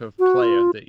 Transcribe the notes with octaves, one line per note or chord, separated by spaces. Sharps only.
F#4
F4